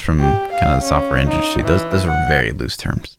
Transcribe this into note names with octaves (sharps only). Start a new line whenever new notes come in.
G4
F5
C#4
D#4
E3
F#5